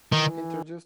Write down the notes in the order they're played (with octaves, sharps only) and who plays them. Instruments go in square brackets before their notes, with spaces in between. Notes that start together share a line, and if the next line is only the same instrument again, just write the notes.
[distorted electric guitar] D#3 [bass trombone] E3